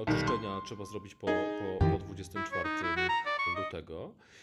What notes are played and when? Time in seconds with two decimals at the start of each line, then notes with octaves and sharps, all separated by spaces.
0.07 B1 D#3 G3
0.28 C6
1.27 D#4 G#4
1.81 F2 D#3 E3 G4
2.36 E4
2.52 C#5
2.64 D#4
2.83 E4
2.97 F#4
3.09 A#5
3.26 D5
3.39 C#6
3.55 D#5